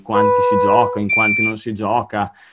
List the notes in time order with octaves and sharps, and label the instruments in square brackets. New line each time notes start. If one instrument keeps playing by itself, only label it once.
[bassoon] B4
[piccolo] D7